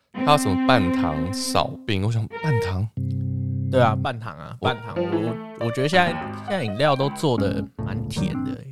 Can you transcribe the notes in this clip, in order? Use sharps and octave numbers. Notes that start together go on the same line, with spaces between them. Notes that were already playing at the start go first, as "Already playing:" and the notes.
C4
A#4
G2 C3
A#4
F3
E3
A3
D5
G2
D#2
G#1
F#5
D#5
G5
C#2
A#1 G2 G#3 C#4
G1 C#2 A2
D#2 D#3 F#3 G3
G1 C4 D4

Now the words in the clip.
他要什么半糖少冰。我想半糖，对啊，半糖啊，半糖，我我我觉得现在现在饮料都做的蛮甜的，